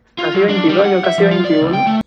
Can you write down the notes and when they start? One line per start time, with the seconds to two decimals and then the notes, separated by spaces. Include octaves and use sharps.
0.19 F4
0.35 F#3
0.49 D4
0.69 G3
0.85 F#5
1.05 E5
1.18 F3
1.31 F4
1.45 D5
1.62 C#2
1.73 G5
1.87 A3